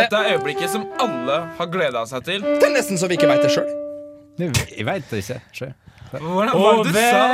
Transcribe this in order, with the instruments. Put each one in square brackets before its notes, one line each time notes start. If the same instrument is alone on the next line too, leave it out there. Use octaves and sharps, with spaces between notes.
[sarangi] G4
G4
E4
D4
D4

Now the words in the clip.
Dette er øyeblikket som alle har gleda seg til. Det er nesten så vi ikke veit det sjøl. Jeg veit det ikke. Sjø. Hvordan var det du ved- sa?